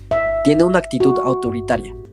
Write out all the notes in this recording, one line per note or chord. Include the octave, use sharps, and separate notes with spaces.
E5
F#4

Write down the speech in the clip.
Tiene una actitud autoritaria,